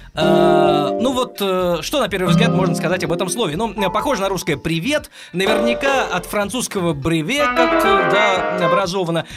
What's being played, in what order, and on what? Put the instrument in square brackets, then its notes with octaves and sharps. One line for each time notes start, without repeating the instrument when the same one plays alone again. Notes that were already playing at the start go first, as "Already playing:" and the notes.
[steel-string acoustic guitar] G3 D4 G4 [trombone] F4
[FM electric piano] G1 E6 G6 [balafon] E3
[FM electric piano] G3 C4 F4
A4 B4
[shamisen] D4 F4 A#4
A4 C5
[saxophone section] B3
E4
G#2
G4
F2
A#3
G#2
C5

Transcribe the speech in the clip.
А, ну вот, э, что на первый взгляд можно сказать об этом слове? Ну, похоже на русское «привет», наверняка от французского «бреве» как-то, да, образовано.